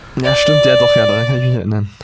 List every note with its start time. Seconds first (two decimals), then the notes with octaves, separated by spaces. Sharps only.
0.24 D5